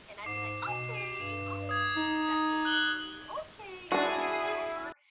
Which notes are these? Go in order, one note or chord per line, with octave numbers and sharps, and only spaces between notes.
G#2 D6 C7
B2 D6
G2
D#6 G#6
D#4
F#6 F#7 G7
D4 E4 F#4 G#4